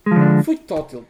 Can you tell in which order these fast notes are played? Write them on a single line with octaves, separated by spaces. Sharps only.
G#3 F3 D3 D4